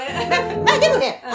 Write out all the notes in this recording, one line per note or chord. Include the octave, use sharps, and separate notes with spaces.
E2 B2 G#3 F4
A4
E2 B2 G#3 G#4
A4
B4